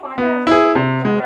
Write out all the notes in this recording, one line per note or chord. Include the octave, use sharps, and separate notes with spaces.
B3
E4 G#4
C3
G#3